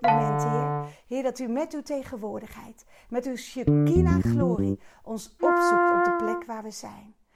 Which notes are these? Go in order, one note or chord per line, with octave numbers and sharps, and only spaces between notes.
D3 F5 A5
D3
E2
F#2
A#2
F3
G2
F4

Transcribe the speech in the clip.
moment, Heer. Heer, dat u met uw met uw Shekinah glorie, ons opzoekt op de plek waar we zijn.